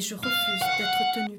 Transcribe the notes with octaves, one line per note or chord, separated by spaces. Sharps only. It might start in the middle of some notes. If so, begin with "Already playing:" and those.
F5
F#5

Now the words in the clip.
je refuse d'être tenu